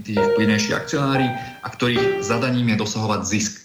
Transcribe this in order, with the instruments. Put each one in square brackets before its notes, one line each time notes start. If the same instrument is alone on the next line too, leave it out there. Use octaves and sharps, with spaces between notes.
[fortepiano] A#4
G5
G4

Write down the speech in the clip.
tí vplyvnejší akcionári a ktorých zadaním je dosahovať zisk.